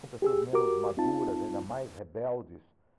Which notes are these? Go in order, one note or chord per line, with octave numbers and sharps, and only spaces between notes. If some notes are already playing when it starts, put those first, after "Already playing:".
G4 G#4 E6
F#4 G4 A#4 D6
C4 D#4 F4 A5